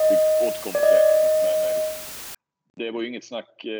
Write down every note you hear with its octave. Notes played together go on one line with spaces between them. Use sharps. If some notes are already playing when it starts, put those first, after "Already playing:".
Already playing: D#5
D5
D#5